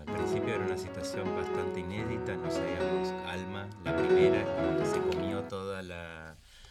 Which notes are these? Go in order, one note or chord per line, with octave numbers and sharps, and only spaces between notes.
G#2 E3 G#3 G#4
F#3 F#4
E3 E4
G#3 G#4
F#3 F#4
C#4
C#4
F#3 F#4
G#3 G#4
F#4
G#4
F#3 F#4
E2 B2 F#3
E3 E4
C#4
C#4
F#3 F#4
E2 C#3 E3 E4
F#3 F#4
F#3 F#4
E3 E4
C#4
C#4
E3 E4
F#4
E3 E4
G#3 G#4
F#3 F#4
E3 E4
B3